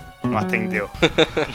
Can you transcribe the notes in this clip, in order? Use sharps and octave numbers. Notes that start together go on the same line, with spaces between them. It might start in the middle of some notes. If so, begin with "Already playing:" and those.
B2
G#2
F#3